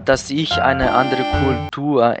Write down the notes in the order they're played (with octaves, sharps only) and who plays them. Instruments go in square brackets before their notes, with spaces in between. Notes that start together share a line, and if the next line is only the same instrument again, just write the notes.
[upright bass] G3
[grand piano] F2 [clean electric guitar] F5
[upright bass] G#3 [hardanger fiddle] D4 G5 [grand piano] F4 A5
[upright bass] F2 D#3 [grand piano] D3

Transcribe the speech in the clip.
dass ich eine andere Kultur